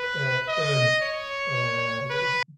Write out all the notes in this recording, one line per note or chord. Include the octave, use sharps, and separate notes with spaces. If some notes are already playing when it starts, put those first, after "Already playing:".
Already playing: B4
D#5
C#5
B4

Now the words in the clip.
uh, earn uh,